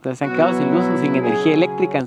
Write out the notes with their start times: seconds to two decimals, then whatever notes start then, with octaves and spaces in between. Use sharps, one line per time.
0.22 B2 F#3 B3 E4 F#4
1.21 C#3 F#3 C#4 G#4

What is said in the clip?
Se han quedado sin luz o sin energía eléctrica en